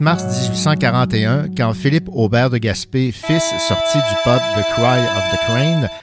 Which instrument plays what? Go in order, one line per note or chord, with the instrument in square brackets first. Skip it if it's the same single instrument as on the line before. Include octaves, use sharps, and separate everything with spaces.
[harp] G#2 F#3
[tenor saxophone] E4 [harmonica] A5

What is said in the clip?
mars 1841, quand Philippe Aubert de Gaspé, fils sorti du pub The Cry of the Crane,